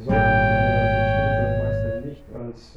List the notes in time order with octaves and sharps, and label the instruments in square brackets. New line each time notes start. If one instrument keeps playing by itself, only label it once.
[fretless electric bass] G#1 A#2 G3 [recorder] C#5 [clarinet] G5